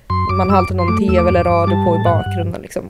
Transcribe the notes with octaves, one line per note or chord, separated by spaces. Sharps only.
F#2 C6
F#2 D6
F#2 E6
D6
F#2
C6
A3 D6
E2 E6
D6
G2
G2
G3 A5
A2
G2 F#5
G2